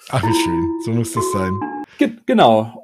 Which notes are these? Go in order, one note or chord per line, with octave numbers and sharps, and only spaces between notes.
E4
F4
F#4
D4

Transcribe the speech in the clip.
Ach, wie schön. So muss das sein. Ge genau.